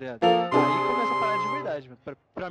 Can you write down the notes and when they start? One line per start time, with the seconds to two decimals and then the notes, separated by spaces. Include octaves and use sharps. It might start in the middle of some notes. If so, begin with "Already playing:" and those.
0.22 F3 A#3 A4 F7
0.52 C3 D4 G#4 C6